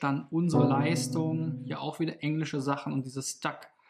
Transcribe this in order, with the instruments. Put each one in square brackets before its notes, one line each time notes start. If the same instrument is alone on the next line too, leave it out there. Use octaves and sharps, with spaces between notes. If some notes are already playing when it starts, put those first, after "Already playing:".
[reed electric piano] B2 D3 B3 C4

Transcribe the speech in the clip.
Dann unsere Leistung. Hier auch wieder englische Sachen und diese Stock,